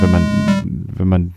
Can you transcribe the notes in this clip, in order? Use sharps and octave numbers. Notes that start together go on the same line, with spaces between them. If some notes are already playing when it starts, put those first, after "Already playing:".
Already playing: G#3
G3